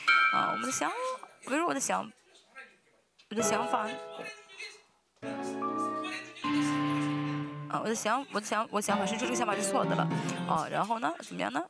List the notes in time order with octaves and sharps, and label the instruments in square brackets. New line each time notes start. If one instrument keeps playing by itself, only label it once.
[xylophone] E6 F6 G6 C#7 D7 G7
[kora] G#4 B4 E5
[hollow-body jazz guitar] B2 A3 C#4 [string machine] F#4 G#5
[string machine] D#4 D#5 [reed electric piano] D6
[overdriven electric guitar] D3 C4 [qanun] D4 [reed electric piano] C6
[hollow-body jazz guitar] F#2 G#3 D5 F#5 A5 A#5
F4
G3 G4 D5
E3 F#3 C#4
C3 D#3 G#3 C4 F4 A4
F3 C5